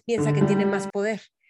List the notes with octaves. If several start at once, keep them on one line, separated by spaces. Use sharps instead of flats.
D3
G3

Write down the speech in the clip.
piensa que tiene más poder